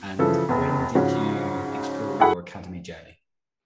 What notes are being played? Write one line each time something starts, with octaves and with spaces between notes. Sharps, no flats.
C#3 E3 F3 A4
F1 E2
G#2 C#3 F3 C#4 F#4
E4 F#4 G#4 A4 F#5 B5